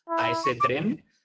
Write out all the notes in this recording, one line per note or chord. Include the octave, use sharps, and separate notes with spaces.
E4
C#6
D6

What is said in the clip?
a ese tren